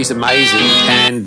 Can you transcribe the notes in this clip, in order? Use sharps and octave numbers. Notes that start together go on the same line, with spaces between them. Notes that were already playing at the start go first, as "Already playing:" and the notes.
Already playing: E2 B2 G3 C4
G4
E2 B2 G#3 G#4
A4